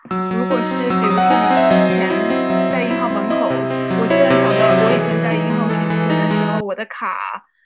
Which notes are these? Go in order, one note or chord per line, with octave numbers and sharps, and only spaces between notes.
F#3 E6
F#3
D#4
C4
F#3 E6
D#6
F#3
F#5
D#4 G#5
F#5
C4
E5
F#3 D#5
F#3
E4
C4
F#3 E5
F#3
E4
C4
E4 D#5
C3
C4
F#3
E4 C#5
C3
C4 D#5
E5
F#3
A4
E3 G#4
E3
D#4
G#3
E3 A4
E3
D#4
G#3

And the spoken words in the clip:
如果是比如说你以前在银行门口。我突然想到，我以前在银行取钱的时候，我的卡